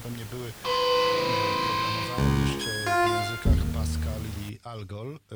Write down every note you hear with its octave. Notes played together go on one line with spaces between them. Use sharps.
E3 B4 C5
C#2
G#6
F4
F5
D#2